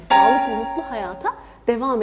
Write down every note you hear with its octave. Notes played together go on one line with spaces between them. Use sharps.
C#4 C#5 G5 A#5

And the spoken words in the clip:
sağlıklı mutlu hayata devam